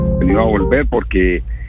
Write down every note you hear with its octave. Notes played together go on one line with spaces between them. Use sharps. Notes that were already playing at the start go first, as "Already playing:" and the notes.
Already playing: D2 C3 F3 G#3 C5
G4
A#4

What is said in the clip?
que no iba a volver porque